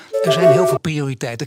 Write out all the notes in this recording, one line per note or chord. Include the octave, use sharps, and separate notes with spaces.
A4 C#5
G4 E5
F#4 E5
G4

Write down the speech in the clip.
Er zijn heel veel prioriteiten.